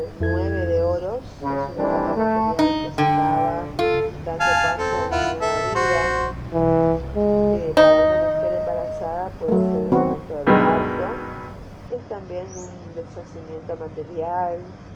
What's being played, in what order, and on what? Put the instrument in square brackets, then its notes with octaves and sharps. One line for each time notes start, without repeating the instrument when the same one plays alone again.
[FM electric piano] F2 E4 A4 G#6
[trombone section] C#3
D#3 E3 G3 A3 C4 D4
A3
[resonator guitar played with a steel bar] D#4
[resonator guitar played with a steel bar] D3 [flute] G5
[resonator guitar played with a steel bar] F4 [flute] A4
[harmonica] F5 G#5 A5
C4 A4
E4 F4 F#5
A4 E5
F#4 C5
[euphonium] E3
G#3
[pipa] D#4
[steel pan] F#3 A3
D#3 B3 C4 F#4
[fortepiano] G2 B2 D#3 F#3 G#3